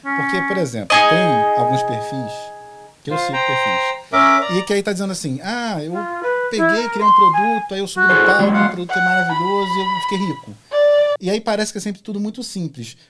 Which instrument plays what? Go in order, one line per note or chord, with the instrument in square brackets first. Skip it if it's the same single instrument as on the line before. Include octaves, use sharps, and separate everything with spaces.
[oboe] C#4
[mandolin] D#4 G#4 D#5
[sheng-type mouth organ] F4 C5
C5 G5 A#5
C#4 A#4 E5 D6
D5 A#5
[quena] F4
B4
E4
A#4
C6
G#5
[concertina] F#4
[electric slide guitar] G#4 A4 C5
F#3 G#3
[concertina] F5 F#5 C6
[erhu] F#5
B5
D5